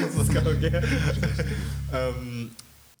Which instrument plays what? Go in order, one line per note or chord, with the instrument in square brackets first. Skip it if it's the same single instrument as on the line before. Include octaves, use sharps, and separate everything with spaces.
[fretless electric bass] C#2 G#2